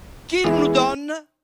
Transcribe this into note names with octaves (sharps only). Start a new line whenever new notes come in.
E2 E3 G#3 E4 G#4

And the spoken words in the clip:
qu'il nous donne,